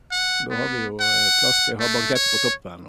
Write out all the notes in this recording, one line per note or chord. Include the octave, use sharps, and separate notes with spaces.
F#5
B3
F#5
A3
C#5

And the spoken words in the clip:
Da har vi jo eh, plass til å ha bankett på toppen.